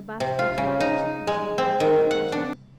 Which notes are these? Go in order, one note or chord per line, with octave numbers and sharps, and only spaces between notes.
C3
F4
C#3
D#4
G#3
C4
D#3
F#5
D4